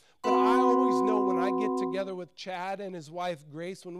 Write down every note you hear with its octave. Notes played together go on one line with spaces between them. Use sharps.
C4 F#4 B4 F#5 B5 C6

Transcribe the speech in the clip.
But I always know when I get together with Chad and his wife Grace, when